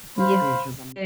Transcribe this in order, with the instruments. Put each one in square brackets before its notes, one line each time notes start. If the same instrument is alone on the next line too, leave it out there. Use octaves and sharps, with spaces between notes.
[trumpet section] C5 F5 B5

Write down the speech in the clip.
Y Sí, yo es- también.